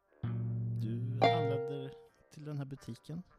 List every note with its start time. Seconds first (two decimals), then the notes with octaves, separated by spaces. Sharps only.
0.23 A#2 F#3
1.22 A#4 F5 G5